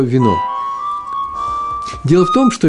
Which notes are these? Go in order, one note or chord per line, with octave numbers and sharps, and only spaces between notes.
G#3 C4 F4 B5
C#6
D6
C#6
G3 A#3 D#4 D6
D#6